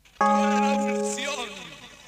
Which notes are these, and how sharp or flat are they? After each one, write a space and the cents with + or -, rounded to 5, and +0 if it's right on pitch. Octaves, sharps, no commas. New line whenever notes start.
G#3 -5 G#4 +0 C#5 +0